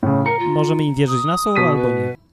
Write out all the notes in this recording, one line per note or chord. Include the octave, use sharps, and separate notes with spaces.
A2 C#3
A#4 A#5 C#7
F4
D#6
B2 B6 D#7
B4